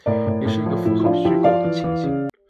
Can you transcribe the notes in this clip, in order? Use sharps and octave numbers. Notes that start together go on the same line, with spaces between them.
A2 A#4 D5
A2
A2
F3
A2 E4
E4
F3 D4 F4
F3 E4 G4
F3 D5 F5
E3
E3
C#3